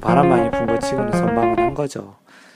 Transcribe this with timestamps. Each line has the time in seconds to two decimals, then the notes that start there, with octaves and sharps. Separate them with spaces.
0.08 F3
0.23 F4
0.38 C#4
0.53 C#4
0.68 C#4
0.83 C#4
0.98 G#3
1.13 F3
1.28 A#3
1.43 F4
1.58 F4